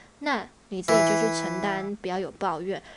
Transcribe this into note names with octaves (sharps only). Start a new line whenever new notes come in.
E3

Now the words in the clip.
那你自己就去承担，不要有抱怨。